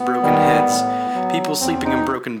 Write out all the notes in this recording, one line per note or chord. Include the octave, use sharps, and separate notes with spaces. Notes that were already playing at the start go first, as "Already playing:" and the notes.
Already playing: B3
D#3 G3
A2
F#3
E2 C4
D#4